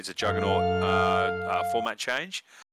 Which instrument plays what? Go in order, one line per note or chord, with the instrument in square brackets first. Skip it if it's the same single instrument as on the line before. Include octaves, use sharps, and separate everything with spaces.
[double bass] F#2 [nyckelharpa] A4 [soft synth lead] F5 [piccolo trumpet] F6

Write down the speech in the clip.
It's a juggernaut uh, uh, format change.